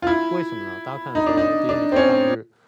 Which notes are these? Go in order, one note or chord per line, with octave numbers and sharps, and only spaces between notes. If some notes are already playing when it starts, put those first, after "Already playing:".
F4
E4
D#4
D4
D#4
D4
C4
C#4